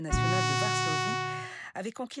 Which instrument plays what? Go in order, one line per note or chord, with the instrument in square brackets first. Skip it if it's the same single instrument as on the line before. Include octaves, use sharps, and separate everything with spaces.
[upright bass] A#2 D3 [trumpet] F#4